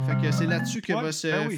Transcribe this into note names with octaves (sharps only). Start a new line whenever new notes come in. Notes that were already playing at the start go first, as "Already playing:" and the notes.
Already playing: C3
G3
F3
G3
F3
A3
B3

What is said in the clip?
Fait que c'est là-dessus que Ouais, va se ben oui.